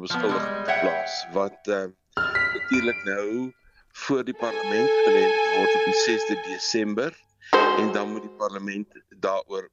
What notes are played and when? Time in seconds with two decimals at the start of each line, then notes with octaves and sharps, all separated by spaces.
0.10 F3 B3
0.29 G3 G#3
0.68 C#5 E5 F#5 G5
2.17 F6
2.35 B6
2.74 D7
4.37 A4 G#5
7.53 G#3 F#4 C5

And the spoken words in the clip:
beskuldiging te plaas wat uh natuurlik nou voor die parlement gelê moet word op die 6de Desember en dan moet die parlement daaroor